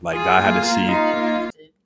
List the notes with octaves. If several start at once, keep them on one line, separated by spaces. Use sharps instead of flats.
F4 G#4
A#3
A#3
D#4 F4
A#3